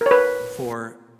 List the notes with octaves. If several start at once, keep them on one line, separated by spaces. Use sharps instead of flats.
A#4
C#5
B4